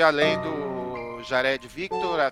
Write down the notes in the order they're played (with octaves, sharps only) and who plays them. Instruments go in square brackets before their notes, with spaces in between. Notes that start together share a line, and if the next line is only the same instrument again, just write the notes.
[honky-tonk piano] F#2 C3 F#3 [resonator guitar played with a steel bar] D#5 [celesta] A5 D6
[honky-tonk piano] C6 C7 D7
[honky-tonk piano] F#3 [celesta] A4 F#5 [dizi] A5